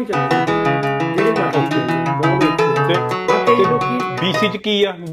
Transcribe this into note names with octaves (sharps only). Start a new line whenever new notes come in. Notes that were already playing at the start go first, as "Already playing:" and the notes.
C#3 B3
E3 B3
E3 G#3
C#3
C#3
E3
E3 A3
C#3 B3
C#3 C#4
E3 D#4
E3
C#3
C#3 E4
E3 D#4
E3 A4
C#3
B2
F#3
F#3 B4
B2 C#5
B2
F#3
F#3
B2
B2 D#5